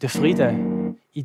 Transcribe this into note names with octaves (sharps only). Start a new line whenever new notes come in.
F#2 D#3 A#3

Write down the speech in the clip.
der Frieden in